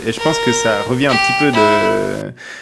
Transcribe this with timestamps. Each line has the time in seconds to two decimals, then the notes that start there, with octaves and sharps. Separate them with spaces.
0.19 A#4
1.09 G4
1.53 E4